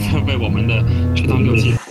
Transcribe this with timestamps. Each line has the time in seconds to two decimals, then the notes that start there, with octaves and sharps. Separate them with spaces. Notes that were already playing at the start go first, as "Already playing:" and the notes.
Already playing: G#2
0.08 F2
0.47 A#2 E3
0.87 F2 B2
1.26 A#2 C#3